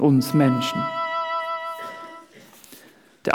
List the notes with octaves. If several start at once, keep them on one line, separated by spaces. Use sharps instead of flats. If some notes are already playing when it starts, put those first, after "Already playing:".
E5 B5